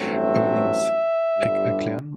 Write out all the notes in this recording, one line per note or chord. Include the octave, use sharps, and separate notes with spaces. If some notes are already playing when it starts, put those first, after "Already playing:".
Already playing: A1 G2 F#3 A3 C4
E5
G1 G2 D3 G3